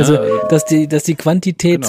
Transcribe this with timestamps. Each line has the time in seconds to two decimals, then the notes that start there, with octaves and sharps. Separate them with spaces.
0.13 C5
0.19 A4
0.25 C5
0.31 C#6
0.37 D#5